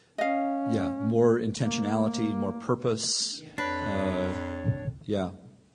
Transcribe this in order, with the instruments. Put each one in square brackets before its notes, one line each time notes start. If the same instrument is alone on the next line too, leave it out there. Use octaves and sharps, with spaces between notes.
[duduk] C#4 [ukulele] D#5 F5
[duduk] A#3
[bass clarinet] F2 [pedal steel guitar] D4 [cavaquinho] B4 [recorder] C#5